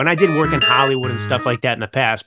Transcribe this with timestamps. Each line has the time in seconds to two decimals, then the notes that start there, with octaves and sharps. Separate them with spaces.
0.18 D5 D#5
0.44 D2 E3 E4
0.61 G#4 A4 E5 F7
1.03 G#2
1.39 D#4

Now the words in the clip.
And I did work in Hollywood and stuff like that in the past.